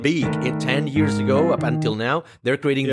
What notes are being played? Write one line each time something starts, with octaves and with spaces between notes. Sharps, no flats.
D#3 A3 D4 A#4 B4
G#2 A#4
G3 C4 E4 F4
D#3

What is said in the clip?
big in 10 years ago up until now, they're creating yeah.